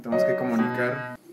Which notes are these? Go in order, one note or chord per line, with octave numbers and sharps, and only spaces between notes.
F#3 D#5
B2